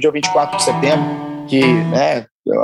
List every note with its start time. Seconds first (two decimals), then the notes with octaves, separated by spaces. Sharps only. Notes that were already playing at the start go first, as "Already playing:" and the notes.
0.23 F#3
0.53 G3
0.60 F#3
0.68 E3
0.84 C3
0.92 D3
1.62 E3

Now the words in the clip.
dia 24 de setembro, que né,